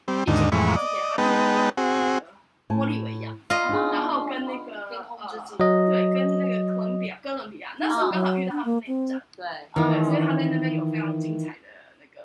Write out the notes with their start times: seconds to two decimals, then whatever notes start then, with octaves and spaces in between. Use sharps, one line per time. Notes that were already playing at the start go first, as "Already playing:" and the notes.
0.08 G3 C4
0.28 D#2 G#2 D3 D#4
0.52 F2 A2 E3 G#3 B5 C#6
0.76 D5 D#5
1.18 G#3 B3 D#4 B4 G5 A5
1.77 C4 F#4 G#4
2.70 A2 G#5 A5
3.50 F4 D#5
3.69 D4 D#4 G#4
5.60 F#3 D#5
7.78 D#4
8.00 F#4
8.13 F#3
8.52 D4
8.65 A#3
8.87 C4
9.76 D#3 E3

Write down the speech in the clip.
疫情爆发之前，他去那个那个玻利维亚，然后跟那个天空之境，对，跟那个哥伦比亚哥伦比亚，那时候刚好遇到他们内战，对。对，所以他在那边有非常精彩的。